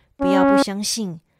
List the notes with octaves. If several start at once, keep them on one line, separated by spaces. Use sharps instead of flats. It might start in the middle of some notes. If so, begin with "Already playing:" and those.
C#4